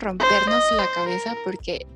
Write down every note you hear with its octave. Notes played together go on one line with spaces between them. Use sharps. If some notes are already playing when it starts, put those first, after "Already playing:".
C5
D#5
C5
A#4